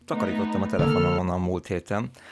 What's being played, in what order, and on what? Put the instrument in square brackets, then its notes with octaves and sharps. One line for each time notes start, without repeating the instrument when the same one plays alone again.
[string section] A3 B3 D#4
[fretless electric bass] D3 A#3 [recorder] A4 [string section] F6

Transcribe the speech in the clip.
Takarítottam a telefonon a múlt héten,